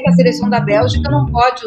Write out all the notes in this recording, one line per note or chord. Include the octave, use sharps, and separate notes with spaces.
F3
D4
G#3
D3
D4
G#2
D#2
C3
D2